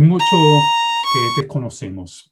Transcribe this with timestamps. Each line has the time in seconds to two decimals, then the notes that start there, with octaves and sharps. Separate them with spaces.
0.19 A#5
1.05 C#6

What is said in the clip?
mucho que desconocemos